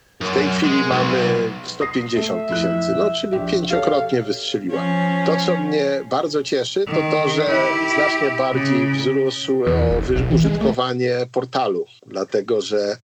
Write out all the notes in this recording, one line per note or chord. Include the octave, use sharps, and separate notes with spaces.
F#2
G#3
B1
D#6 A#6 C7
A3 E5
F2 E4 F#6
A#1 G4 E5
G4 A4 C#5 F5
F3 C#4
D#3
E4 G4
C#3
E2
F#1
B1
E3
G#3
A3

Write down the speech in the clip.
W tej chwili mamy 150 tysięcy, no czyli pięciokrotnie wystrzeliła. To, co mnie bardzo cieszy, to to, że znacznie bardziej wzrosło użytkowanie portalu, dlatego że